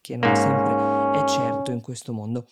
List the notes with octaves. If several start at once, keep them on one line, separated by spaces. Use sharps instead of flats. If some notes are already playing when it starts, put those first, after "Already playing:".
G#2 A#3 C#4